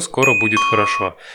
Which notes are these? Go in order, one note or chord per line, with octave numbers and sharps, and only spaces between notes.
D#7
C#6